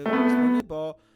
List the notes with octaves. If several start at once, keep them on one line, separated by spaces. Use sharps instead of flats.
A3
B3